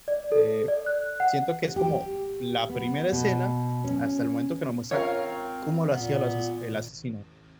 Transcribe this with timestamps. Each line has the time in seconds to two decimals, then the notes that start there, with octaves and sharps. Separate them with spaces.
0.08 D5
0.32 A4
0.68 D5
0.86 F#6
1.20 F#5
1.76 G4
2.69 B3
3.12 B2
3.85 C#4
4.91 C4 F4 A#4 C#5 F5
5.91 A#2 B3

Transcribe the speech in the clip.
Eh, siento que es como la primera escena hasta el momento que nos muestra cómo lo hacía el asesino.